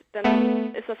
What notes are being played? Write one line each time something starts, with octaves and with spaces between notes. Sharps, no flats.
A3 B3